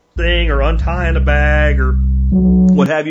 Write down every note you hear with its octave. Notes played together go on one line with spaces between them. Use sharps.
A1
C2
F#3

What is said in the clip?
thing or untying a bag or what have you.